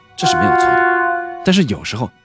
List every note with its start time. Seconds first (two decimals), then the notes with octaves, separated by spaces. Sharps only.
0.21 F4 F#4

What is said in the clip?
这是没有错的。但是有时候，